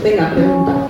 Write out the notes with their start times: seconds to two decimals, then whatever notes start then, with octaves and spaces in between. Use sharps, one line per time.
0.37 C#4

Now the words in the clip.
Venga, pregunta.